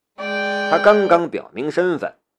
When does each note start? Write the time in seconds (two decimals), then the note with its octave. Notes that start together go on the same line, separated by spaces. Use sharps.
0.19 G#3 D5 G5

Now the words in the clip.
他刚刚表明身份，